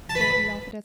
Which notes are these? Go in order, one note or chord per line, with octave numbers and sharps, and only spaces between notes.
A5
B4
B5